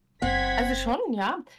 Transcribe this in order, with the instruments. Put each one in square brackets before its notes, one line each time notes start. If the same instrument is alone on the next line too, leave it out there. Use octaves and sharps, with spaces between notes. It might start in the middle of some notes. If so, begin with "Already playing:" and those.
[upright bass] F#1 F#2 [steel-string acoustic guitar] C4 [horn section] F#5 [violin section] G#6 B6